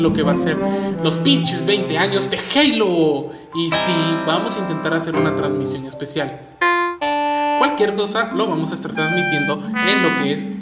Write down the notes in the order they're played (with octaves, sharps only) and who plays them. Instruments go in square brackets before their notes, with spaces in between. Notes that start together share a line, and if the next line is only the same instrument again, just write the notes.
[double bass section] F3
G3
E3
C3
[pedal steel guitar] G3 C4 E4 [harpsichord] D#5 G#5 A#5
[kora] G2 C3
[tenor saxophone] F4
D4
[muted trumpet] G5
B3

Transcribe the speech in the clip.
lo que va a ser los pinches 20 años de Halo. Y sí, vamos a intentar hacer una transmisión especial. Cualquier cosa lo vamos a estar transmitiendo en lo que es